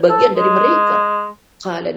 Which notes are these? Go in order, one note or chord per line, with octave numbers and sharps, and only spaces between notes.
A4
G#3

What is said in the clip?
bagian dari mereka. Kala